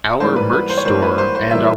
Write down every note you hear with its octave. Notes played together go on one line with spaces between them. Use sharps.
G#2 E3 G3 A#3 C5
B4
B4
C5
C#5
G#2 E3 G3 A#3 C5
B4
C5
C5
E3 G3 A#3 E5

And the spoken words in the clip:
our merch store and our